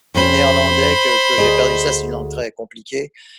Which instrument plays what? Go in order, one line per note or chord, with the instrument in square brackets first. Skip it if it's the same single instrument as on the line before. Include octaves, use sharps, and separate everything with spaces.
[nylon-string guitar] F2 C#4 [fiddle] C5 B5
[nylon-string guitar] D2 G#4 D#5